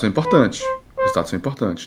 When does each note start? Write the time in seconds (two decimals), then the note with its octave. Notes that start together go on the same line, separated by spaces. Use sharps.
0.24 B4
0.61 C5
0.98 C5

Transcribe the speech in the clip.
são importantes. Os resultados são importantes.